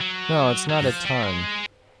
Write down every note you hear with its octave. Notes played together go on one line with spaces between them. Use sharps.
F#3
F#3
F3
G3
G#3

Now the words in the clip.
No, it's not a ton.